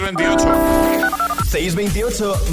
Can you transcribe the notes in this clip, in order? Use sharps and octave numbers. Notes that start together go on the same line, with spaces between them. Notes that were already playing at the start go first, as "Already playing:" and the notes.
G3 C4 D4 E4